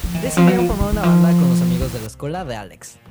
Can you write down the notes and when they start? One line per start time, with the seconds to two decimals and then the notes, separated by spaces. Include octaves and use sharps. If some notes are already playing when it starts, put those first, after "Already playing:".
0.04 F3
0.15 E3
0.25 D#3
0.37 F3
0.47 F#3
0.58 F3
0.70 F3
0.81 D#3
0.92 E3
1.03 F3
1.82 E3